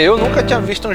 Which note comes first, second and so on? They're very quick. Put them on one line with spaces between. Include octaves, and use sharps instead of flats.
G3 E3 A2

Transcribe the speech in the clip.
Eu nunca tinha visto um